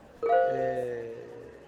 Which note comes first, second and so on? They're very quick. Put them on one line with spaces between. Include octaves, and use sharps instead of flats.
A#4 G#4 F5 C5